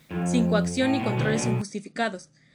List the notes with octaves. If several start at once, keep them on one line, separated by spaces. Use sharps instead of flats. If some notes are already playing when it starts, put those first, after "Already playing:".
F2
A2
B1 B2
D2 D3
B1 B2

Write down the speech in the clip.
sin coacción ni controles injustificados,